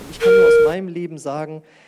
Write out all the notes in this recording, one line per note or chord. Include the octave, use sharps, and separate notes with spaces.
A#4